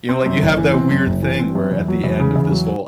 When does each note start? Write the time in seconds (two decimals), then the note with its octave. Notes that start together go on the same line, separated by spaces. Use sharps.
0.09 C4
0.26 F#2
0.42 F#1
0.57 E3
0.74 C4
0.91 F#2
1.06 F#1
1.23 E3
1.39 C4
1.55 F#2
1.71 E2
1.88 F#3
2.04 E2
2.19 C#3
2.36 E2
2.52 F#3